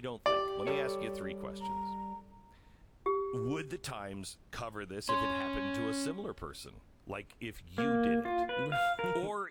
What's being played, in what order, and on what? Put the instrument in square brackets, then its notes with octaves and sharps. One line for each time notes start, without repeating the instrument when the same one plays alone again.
[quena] G4 [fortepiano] D5
[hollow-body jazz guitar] G3 A4 C#5
[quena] A#5
[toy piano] G4
[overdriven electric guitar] C#4 [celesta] C6
[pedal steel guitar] A#3
F4
B4
F5
A#4